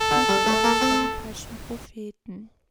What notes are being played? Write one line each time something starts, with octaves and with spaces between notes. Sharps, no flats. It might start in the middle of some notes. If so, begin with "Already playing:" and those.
Already playing: A4
D3
G3
A3
A#3
C4